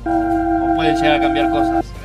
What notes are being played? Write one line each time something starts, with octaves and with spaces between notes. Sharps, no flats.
E4 F5 G5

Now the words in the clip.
O, o pueden llegar a cambiar cosas.